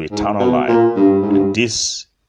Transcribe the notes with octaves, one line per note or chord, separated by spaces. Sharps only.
G#2
B2
A#2
G2
G#2
G2